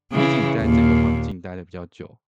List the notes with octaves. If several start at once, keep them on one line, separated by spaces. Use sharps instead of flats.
C#3 E3
D#2 A#2